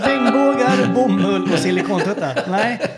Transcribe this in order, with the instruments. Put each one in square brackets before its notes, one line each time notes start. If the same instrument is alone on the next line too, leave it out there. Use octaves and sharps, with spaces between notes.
[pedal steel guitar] C#4 G4 E5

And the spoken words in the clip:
Regnbågar, bomull och silikontuttar? Nej,